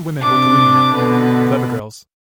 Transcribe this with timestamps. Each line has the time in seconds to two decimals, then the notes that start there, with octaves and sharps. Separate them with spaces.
0.20 C3 D4 D6
0.93 B2 D3 B4